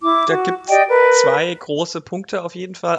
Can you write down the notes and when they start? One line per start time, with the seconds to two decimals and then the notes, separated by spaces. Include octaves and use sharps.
0.02 E4 D6
0.29 F#4
0.68 G4 D5 D#5 G5
0.88 A#4 B4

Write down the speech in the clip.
Da gibt es zwei große Punkte auf jeden Fall.